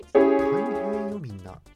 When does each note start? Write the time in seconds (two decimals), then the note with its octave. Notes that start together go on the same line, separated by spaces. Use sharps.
0.15 C#4 E4 G4 G#4 C#5